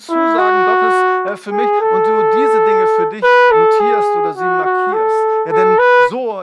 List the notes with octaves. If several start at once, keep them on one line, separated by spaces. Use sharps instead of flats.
E4
F#4
G#4
A4
B4
A4
G#4
F#4
F#4
A4
A4
B4